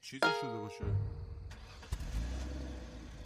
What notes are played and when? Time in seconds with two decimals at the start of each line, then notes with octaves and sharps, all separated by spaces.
0.22 G#4 A#4 F5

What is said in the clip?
چیزی شده باشه؟